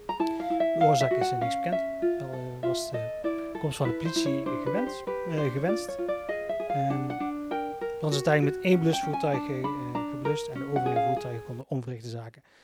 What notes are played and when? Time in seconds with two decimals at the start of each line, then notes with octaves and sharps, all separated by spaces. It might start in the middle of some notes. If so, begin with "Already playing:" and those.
Already playing: G#4
0.09 A#5
0.20 E4 A5
0.40 F5
0.50 E4
0.60 E5
0.80 A4 F5
1.01 E5
1.11 F#4
1.21 F#5
1.41 C#4 F5
1.72 C#4 E5
2.02 F4
2.33 A4
2.63 F4 E5
2.94 A4 D#5
3.24 E4 D5
3.55 A4
3.85 E4 B4
4.05 C5
4.16 E4
4.26 C#5
4.46 D4 C5
4.66 B4
4.77 G4
4.87 C5
5.07 G4 B4
5.37 D4 C5
5.58 C#5
5.68 F4 D5
5.88 C#5
5.98 F4
6.08 D5
6.29 G#4 D#5
6.49 E5
6.60 G#4
6.70 F5
6.90 D4 F#5
7.10 F#5
7.20 D4
7.51 A#4 G5
7.81 A#4
8.12 F#4
8.42 F#4
8.73 C#4 F#5
8.93 G5
9.03 C#4
9.13 G#5
9.33 D4 A5
9.64 D4 B5
9.95 D4 A#5
10.25 A#4 A#5
10.55 C#4
10.76 F#5
10.86 G#4
10.96 F5
11.16 G#4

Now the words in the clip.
De oorzaak is niks bekend. Wel was de komst van de politie gewenst. Um, Brand met één blusvoertuig uh, geblust en de overige voertuigen konden onverrichte zaken